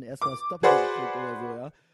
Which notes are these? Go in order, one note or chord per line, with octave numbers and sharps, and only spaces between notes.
D6
F#4 G#4 B4 C5 D5 F#5